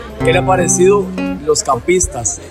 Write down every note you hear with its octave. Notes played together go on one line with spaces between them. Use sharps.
G#1 C3
F#3
C#4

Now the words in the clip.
¿qué le ha parecido los campistas?